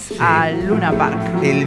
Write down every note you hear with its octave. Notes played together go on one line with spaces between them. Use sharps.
F3 A3
A2
F#3
A2
A3
A2
F#3